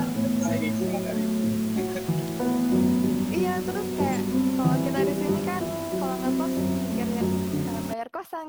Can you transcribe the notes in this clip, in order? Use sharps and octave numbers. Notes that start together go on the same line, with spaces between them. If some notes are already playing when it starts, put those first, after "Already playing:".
Already playing: A2 E3 B3
A2
A2
F#3
A3
A2
F#4
E3
B3
F#2
G2
F#3
B3
G2
C4
E3
G3
G2
E4
F#3
C4
F#2
A3
F#2
D3